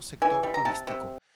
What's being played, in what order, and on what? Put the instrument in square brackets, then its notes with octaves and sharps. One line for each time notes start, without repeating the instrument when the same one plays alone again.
[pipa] E3 G#5
G3
A#5
C3 A5
C3